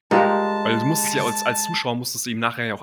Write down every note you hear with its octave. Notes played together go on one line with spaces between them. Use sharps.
G#3 F4 G4 A#4 A5